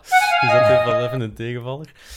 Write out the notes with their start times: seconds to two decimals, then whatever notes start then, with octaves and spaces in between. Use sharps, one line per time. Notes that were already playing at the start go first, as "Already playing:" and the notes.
0.11 F#5
0.20 G#5
0.30 F5
0.39 G#5
0.48 D#5